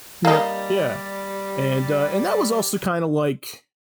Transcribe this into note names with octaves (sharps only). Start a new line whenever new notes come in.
G3 A#3 D#4 D5